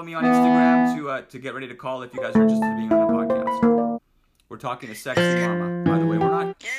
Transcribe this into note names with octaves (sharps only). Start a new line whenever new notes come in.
E3 B3
C5
A3
A5
E4
A#3
C5
B5
A#3
D5
F3
E3
G4